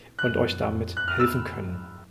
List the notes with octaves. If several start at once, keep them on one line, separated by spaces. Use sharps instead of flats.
F#2 F#6
F2
F2 F#6
F6
E6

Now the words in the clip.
und euch damit helfen können.